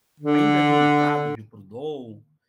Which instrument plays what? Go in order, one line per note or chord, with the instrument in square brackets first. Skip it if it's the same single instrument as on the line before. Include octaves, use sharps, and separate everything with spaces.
[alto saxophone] D3